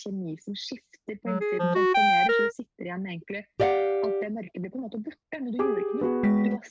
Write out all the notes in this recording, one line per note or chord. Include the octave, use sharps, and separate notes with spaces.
F#3
G#4
F3
F#4
G5
A#4
G4 D5 D#5 F5 F#5
G4 G#4 D6
B3 F#4 G#4
G#3 B6